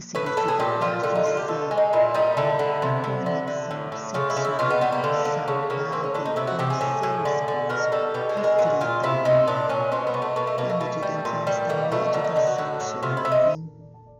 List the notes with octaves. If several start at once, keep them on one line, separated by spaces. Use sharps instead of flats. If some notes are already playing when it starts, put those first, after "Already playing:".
A2 B4
B4
A2 A4
G#4
A#2 G4
G3 F4
D3 F4
D#4
D3 F4
G4
B2 A4
G#3
D#4
A#2 E4
G3 D#4
D3 E4
D3
C3
C3
D3
D3
A2
A2
C#3 F4
E4
C#3
E4
B2 F4
B3
G3 B3
A#3
D3
D3
C#3 A3
C#3 A#3
A2 C4
C#4
A2 D4
D#4
C3 E4
F#4
C3 G4
G#4
A2
A2
D3
D3
B2 A#4
G3 A4
B2 G4
G#4
G#3
A#4
A#2 F#4
A#2 F4
C3 E4
C3 D#4
A#2 D4
A#2 C#4
B2 C4
B3
B2
A3
B2 A#3
A3
B2 A#3
A3
B2
G3
A#2
G3
B2 A#3
B2 A3
D3 A#3
D#4
D3 D#4
F#4
A2
A2
C3 F4
E4
C3
D#4